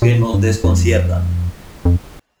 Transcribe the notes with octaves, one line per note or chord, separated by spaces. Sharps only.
A#2
G2
F2
F2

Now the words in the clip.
que nos desconciertan.